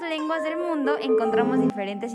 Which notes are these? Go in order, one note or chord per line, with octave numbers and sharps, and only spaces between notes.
D#5
C#5
A4
G#4
A4
A4
E3 G#3 C4 A4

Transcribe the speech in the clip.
lenguas del mundo, encontramos diferentes